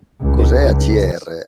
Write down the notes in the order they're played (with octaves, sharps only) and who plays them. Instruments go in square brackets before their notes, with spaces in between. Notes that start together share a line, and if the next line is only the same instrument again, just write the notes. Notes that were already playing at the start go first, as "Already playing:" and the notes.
[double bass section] C#2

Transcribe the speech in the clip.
Cos'è ACR?